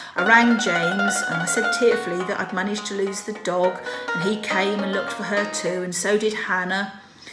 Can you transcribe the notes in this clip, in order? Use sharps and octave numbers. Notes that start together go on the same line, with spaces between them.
C#4 F5
F#5
F5
F#5
F3 F5
F#5
F5
F3 F#5
F5
F#5
F5
F3 F#5
F5
F#5
C#4 F5
F#5
F5
F#5
F3 F5
C#3 F#4
G#3
C#4
G#3
G#3
F3
B2 A#4
B4
C#4
A#4
B2
C#4 D#4
C#4
F4
A#3
F3 D#4
F3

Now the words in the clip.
I rang James and I said tearfully that I'd managed to lose the dog, and he came and looked for her too, and so did Hannah.